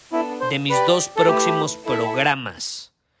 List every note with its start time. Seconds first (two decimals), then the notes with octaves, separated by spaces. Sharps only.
0.12 B3 D4 E4 A4
0.41 C5
0.69 G4 B4 D5 G5
1.17 A4
1.28 A3 E4 G4 B4
1.85 E4 A4 E5